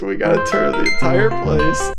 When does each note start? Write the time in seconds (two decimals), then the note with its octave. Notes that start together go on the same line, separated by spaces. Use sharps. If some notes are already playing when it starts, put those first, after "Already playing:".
0.25 E3
0.37 C5
0.52 E5
0.73 A#4
0.86 C7
1.02 C3
1.19 A#4
1.31 F4
1.45 D2
1.59 C5
1.80 G4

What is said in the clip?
and we got a tour of the entire place